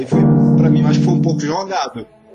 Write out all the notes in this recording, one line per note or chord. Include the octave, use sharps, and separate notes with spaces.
D3 E3 G3 A#3 D4